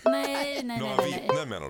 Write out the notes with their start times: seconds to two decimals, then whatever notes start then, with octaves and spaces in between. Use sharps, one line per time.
0.06 E5
0.99 C5
1.29 C5